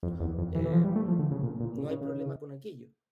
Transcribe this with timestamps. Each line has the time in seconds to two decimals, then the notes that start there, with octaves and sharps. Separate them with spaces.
0.03 F2
0.20 E2
0.38 F2
0.55 E3
0.65 E3
0.73 F3
0.84 G3
0.96 A3
1.08 F3
1.19 D3
1.31 C#3
1.43 A#2
1.60 A#2
1.78 C#3
1.89 C#3
2.01 C#3